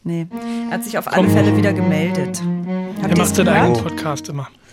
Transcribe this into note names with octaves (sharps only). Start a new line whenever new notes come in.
A#3
G#2 D#3 G#3
F3
F#3
F#3
F3
F#3
F#2 D#3 G#3
A#3
D#4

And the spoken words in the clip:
Nee. Er hat sich auf alle Kommt Fälle noch. wieder gemeldet. Habt Er macht seinen eigenen. Podcast immer.